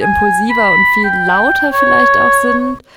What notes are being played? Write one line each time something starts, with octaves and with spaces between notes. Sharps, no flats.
G#5
B5
G5
C#5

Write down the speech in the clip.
impulsiver und viel lauter vielleicht auch sind,